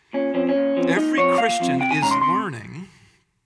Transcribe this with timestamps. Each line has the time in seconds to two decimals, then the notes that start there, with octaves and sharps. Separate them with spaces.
0.13 A#2 C#4
0.34 F3 C4 C#4
0.49 C#4
0.56 A#2
0.77 F3 C4
0.97 A#2 D#4
1.17 F3 C4 C#5
1.38 A#2 F5
1.60 F3 C4
1.80 C3 G5
1.91 G#5
2.01 D#3 G#3 C#4 A#5
2.11 C6
2.22 C3 C6